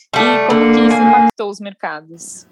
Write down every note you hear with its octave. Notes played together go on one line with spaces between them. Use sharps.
G3 A3
D3 A#3
G#5